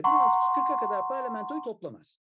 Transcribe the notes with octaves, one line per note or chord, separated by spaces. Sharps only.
F#5 A#5 C6 C#6